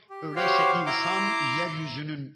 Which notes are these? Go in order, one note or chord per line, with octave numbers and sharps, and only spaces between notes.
G4
F#4 G4 C5 C#5 F5
E4 A#5 C6 D6